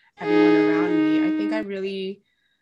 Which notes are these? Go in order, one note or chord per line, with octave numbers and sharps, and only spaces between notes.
D#4 G#4
D#4